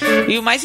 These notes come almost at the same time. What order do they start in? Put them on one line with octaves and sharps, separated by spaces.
D4 C#5 A3